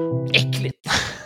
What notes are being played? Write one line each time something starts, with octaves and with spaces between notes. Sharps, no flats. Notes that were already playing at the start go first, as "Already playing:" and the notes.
Already playing: E3 B4
C3
C3